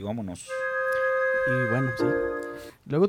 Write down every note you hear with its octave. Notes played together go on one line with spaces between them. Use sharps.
C5 D#6 G#6
D4 F4 A#4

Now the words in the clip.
vámonos. Y bueno, sí. Luego